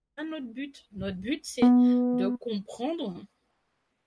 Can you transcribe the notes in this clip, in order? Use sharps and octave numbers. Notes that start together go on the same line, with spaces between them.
B3